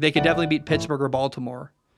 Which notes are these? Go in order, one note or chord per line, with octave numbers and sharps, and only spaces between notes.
B1 A2 E3 D5 F#5
A2 E3